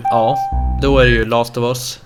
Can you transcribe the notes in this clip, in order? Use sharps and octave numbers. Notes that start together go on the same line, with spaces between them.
G5
B1
G1
G#6